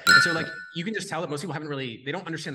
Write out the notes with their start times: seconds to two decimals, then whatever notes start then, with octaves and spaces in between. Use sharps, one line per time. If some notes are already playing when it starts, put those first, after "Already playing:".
0.07 F6 F#6 A6